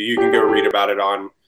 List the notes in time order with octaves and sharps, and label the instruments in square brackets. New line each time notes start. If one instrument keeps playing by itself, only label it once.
[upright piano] G4
A4
G4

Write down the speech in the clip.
You can go read about it on